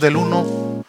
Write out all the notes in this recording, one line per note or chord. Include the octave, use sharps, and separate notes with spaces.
A#2 G#3 A#3 A#4
C#4 C#5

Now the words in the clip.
del 1